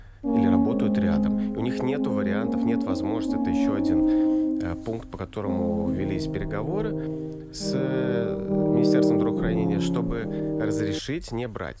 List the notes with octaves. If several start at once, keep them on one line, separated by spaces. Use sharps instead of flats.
A#3 C#4
G#3 C4
G#3 C4
G#3 C4
A#3 C#4
C4 D#4
A#3 C#4
C4 D#4
G#3 C4
C3 D#3
D#3 G3
D#3 G3
C#3 F3
D#3 G3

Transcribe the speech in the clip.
или работают рядом. И у них нет вариантов, нет возможности. Это еще один э, пункт, по которому велись переговоры с э, Министерством здравоохранения, чтобы разрешить не брать.